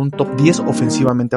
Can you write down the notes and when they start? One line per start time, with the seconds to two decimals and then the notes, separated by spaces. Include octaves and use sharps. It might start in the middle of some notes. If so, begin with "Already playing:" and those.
0.13 G3
0.27 C4
0.42 A#2
0.58 D#4
0.73 D#3
0.87 A#3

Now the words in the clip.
un top 10 ofensivamente